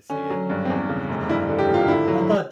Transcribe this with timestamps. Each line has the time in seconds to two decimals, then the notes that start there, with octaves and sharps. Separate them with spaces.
0.10 D3 C#4
0.30 F#3
0.50 G2
0.65 C4
0.70 E2 C#4
0.89 C#3
1.09 F1
1.29 G2 E4
1.49 D3
1.59 G4
1.68 G#1
1.74 F4
1.88 D3 E4
2.08 F#3